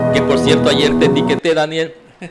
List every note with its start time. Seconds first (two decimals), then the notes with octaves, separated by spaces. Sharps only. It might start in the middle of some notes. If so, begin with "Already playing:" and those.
Already playing: E2 B2 G#3 B3 D#5
0.14 E2
0.43 B2 G#3 B3
0.72 E2
1.01 C#3 F#3